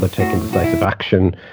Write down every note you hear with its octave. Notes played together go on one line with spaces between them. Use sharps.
A2 F#4
B1 F#4
E4